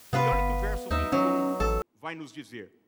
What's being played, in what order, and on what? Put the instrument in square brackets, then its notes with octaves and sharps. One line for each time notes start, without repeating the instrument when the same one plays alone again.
[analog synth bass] C3 [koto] B3 F4 B4
[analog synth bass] G1
[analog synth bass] D#2 [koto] D#4 E5
[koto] F#3 [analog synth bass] C#4
[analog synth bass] A1 [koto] A4